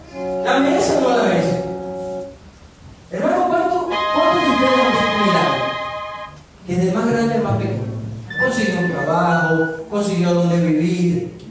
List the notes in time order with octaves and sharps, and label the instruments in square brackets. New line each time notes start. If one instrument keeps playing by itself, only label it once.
[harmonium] F#3 C#4
[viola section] D#5 G#5 C6
[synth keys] D3
A2
A6
F#6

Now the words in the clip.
¿La merece o no la merece? Consiguió donde vivir,